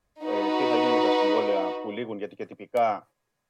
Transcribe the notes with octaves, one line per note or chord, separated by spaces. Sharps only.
D#4 F#4 B4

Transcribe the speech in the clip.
ε, τι θα γίνει με τα συμβόλαια που λήγουν, γιατί και τυπικά